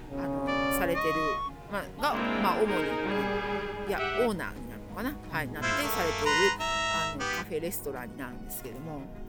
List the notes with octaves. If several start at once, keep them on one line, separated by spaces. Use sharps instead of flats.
C#3 C#4
D5
D#5 C#6
G#3 A#3 C4 D4 E4 F4
D#4 G#4 A#4 C5
G3 G#4
G4 E5 F#5
E4 F4 C5
A3 A#3
B4 A#5 C6
E5 A#5
B3 G4